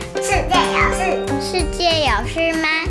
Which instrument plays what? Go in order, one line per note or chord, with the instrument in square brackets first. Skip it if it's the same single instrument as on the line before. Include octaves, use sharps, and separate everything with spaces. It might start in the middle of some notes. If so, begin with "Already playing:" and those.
Already playing: [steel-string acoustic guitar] F3
[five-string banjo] G4 C5
[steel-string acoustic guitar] G3 [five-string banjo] C#4
[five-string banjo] G4 C5
C#4